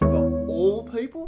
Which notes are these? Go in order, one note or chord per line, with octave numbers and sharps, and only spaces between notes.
D#2 D#3 G#3 B3 E4 C#5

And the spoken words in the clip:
for all people